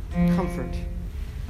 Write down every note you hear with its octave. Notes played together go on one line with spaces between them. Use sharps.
F3